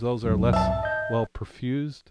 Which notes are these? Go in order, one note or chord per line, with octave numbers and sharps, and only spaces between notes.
B1 F2 G#2
E5 A5
D#5 G6